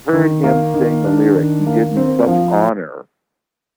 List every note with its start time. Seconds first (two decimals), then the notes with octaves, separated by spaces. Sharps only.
0.13 D#3
0.44 A#3
0.74 D#3
1.05 D4
1.35 D#3
1.66 A#3
1.97 C4
2.27 F3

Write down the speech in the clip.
heard him sing the lyric, he did me such honor